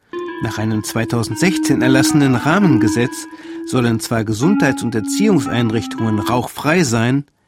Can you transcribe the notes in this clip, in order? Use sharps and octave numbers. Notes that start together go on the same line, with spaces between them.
F4
E4
D#4
D#4
B3
D4
D#4
E4
C#4
C4
E4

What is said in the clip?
Nach einem 2016 erlassenen Rahmengesetz sollen zwar Gesundheits- und Erziehungseinrichtungen rauchfrei sein,